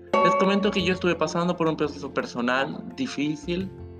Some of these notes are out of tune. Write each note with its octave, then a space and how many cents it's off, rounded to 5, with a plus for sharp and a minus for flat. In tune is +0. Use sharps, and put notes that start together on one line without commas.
C#5 +20 A5 +0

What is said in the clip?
les comento que yo estuve pasando por un proceso personal difícil,